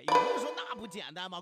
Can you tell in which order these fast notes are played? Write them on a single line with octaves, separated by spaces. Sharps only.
D5 B5 B4